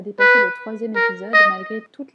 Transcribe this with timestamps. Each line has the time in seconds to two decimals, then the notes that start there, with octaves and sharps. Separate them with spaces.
0.20 B4
0.95 A#4
1.34 D#5